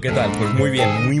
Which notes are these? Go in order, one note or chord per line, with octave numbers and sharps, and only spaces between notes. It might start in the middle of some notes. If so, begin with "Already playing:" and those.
A#1 E2 G#2 A4 F6
D4 D#5
D#4 E4 B5 E6
G#2 C5
G#2 D#3 G#4 A4 C5 G5 A5
D3 D#5 A#6